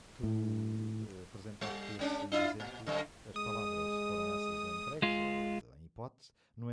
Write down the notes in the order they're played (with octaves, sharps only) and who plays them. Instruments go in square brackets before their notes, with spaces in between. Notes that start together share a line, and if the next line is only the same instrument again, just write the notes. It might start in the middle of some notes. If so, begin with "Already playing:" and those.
[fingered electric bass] A2
[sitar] G3
G#3 C#4 D4
D4 E4 F4
A#2
F#2 D3
[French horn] G#3 [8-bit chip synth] D#6
[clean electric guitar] G#3 F4